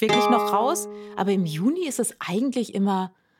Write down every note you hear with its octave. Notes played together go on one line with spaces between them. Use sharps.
G#3 D6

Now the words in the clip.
wirklich noch raus. Aber im Juni ist es eigentlich immer